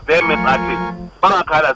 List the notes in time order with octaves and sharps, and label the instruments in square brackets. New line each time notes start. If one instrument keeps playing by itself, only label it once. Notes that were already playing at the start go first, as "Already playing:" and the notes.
[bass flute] F3 [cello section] F#3 A3 F4 [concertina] A#4 G#5 C#6 [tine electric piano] C#7